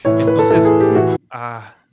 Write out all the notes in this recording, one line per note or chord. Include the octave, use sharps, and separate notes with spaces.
A2 E3 C#5
B4
A4
A2 E3 A4
G#4
G4
A2 E3 F#4